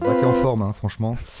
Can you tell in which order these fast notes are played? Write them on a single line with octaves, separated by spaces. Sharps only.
F4 B4 C4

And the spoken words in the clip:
Bah, t'es en forme, hein, franchement.